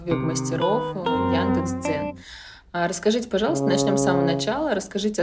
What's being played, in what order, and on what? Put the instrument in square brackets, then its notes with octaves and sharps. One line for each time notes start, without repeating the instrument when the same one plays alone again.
[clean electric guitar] C3 [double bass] D#3
[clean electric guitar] B4
[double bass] F#2 C4 [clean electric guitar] A#4
[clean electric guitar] D4
[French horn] C#3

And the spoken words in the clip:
веб-мастеров Яндекс.Дзен. А, расскажите, пожалуйста, начнем с самого начала. Расскажите